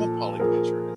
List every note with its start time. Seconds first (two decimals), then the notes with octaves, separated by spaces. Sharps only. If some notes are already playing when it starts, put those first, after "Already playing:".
Already playing: A#2 F3 A4
0.39 A#2 F3 G#4 A#4